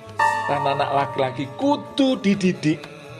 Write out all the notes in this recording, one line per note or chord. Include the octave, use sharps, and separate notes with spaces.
D5 A5 A#5 C#6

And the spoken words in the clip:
Dan anak laki-laki kudu dididik